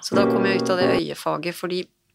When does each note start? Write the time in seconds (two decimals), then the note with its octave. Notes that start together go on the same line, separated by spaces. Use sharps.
0.13 B2 A#3 C#4 G4
0.80 B2 A#3 C#4 G4